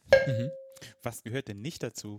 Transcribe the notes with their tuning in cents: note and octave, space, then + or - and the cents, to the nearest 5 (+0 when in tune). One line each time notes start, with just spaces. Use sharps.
C5 +40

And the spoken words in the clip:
Mhm. Was gehört denn nicht dazu?